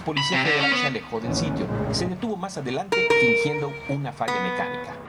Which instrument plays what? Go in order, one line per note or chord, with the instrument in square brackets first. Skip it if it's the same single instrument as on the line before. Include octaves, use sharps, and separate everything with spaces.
[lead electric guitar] B5
C3
D3
C#4
B3
[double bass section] A1 D#2 B3 C#4
A#1 F2 A2 C#3 G#3
[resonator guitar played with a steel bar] A#4
A#4
B3